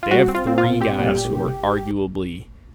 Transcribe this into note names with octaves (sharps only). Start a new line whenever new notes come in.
F4
G3 F#4
C4
F4
C4
F4
A#2
C4 G4
A#2
A#2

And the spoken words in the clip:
They have three guys Absolutely. who are arguably